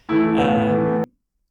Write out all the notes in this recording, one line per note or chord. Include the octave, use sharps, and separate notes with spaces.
E3 A3 E4
A2 B3
E3 A3